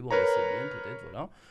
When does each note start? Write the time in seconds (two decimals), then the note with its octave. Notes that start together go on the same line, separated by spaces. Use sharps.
0.11 A#4 B4 C#5 A#5